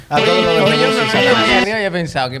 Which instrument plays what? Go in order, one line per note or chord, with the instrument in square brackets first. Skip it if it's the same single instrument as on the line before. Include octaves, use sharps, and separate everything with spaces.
[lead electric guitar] A3 [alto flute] A4
[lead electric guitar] A3
[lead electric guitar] G3 [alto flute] B4
[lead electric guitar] A3
[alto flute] E4
[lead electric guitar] B3 [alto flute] F#4